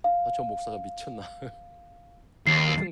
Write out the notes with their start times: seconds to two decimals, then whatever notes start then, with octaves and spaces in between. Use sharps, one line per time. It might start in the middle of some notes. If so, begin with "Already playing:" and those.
0.04 F5
2.47 D#2 C7